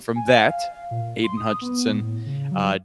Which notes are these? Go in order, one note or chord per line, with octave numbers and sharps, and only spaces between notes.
G#5
F5
A#2
C6
D#6
B3
A2
C#3
F#3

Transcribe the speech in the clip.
from that, Aidan Hutchinson. Uh,